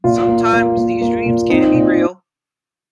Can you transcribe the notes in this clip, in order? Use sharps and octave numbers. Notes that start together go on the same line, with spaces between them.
A#2 F4
A#3
A#3
A#3
A#3
A#2
C4 D#4
A#2